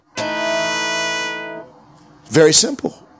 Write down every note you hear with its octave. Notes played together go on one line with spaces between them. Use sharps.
E3 A3 D#4 B4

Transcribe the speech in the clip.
Very simple.